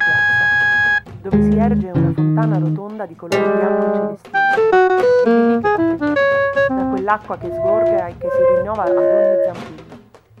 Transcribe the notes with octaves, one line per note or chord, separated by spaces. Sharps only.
G#5
D#2 G#3
G1 C#3 E3
D#3
G3 G#3
G5
A4
F#4
F#4
B4
A#3
G#4
E4
D4
C#5
C#5
C4
F4 E5
C5 C#5
F4 C#5 D#5